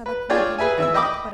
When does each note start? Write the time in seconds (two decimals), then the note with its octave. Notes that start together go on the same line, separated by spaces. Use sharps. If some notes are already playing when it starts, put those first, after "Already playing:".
0.06 B4
0.30 D4 F4 G#4 C#5 D5 G5
0.58 G#4 B4 E5 G#5
0.78 E3 E5 E6
0.94 D#5 G5 B5 D6 D#6